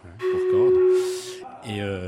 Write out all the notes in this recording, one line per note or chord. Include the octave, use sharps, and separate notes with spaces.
F#4